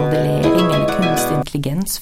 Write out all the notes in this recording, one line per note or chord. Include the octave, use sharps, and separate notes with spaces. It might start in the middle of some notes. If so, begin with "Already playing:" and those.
Already playing: B2 B3 D4
G#3
G#3 E4 G#4
C#5 E5
G#3 E5 G#5
D5 F#5
B2 E5 G#5
D5 F#5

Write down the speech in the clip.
modellering eller kunstig intelligens